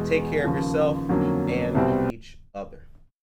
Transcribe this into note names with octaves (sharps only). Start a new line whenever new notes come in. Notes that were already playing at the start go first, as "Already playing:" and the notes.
Already playing: E2 B2 G#3
D#2 C#3 F3
F2 D3 F#3 A#3 C#4
C2 B2 G3 C4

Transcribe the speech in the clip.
Take care of yourself and each other.